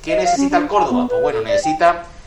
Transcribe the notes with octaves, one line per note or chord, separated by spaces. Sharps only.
D#5
F5
C#4
D4
G#5
B3
B4
A4
D5
G5